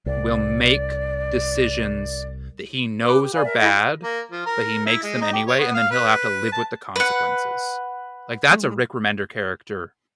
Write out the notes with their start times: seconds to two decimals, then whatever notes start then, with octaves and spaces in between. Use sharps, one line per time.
0.06 C2 D5
3.02 B4 D6
3.22 G4
3.33 B4 D5 F5 G#5
3.44 A#4 E5
3.59 E4 A4 D#5
4.03 A#3
4.31 F3
4.46 A#4
4.86 E4
5.03 G#3
5.21 D#4
5.33 G4
5.47 C#5
5.59 B3
5.74 F5
5.91 B4
6.52 A5
6.96 B4 F#5